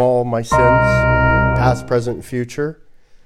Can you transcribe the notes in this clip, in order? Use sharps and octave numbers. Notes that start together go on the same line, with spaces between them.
C2 B2 A#4 D#5 A#5 C6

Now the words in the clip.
all my sins, past, present, and future.